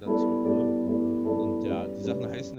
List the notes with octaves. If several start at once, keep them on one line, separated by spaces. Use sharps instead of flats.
G3 B3 E4 A4 D5
G3 B3 E4 A4 D5
G3 B3 E4 A4 D5
G3 B3 E4 A4 D5
G3 C#4 G4 B4 D5
G3 C#4 G4 B4 D5